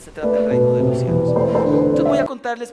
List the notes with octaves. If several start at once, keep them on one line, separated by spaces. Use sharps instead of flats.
A3 B4 D5
B2
C3
E2
D5
A3 A4 C5
A4 C5
D3 B4
A4 C5
C4 D5
E5